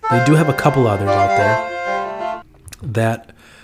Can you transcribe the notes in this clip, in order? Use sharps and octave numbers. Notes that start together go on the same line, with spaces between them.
A4
F4 C5
G3
F4
A3
F4
G3
F4 D5
F5
G3
F5
A3 C5
F4
F4
G3
A3
F4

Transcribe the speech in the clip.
They do have a couple others out there that